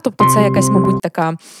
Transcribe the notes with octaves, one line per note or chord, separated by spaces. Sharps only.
C3 C6
G3
C3
G3
C6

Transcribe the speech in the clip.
Тобто, це якась, мабуть, така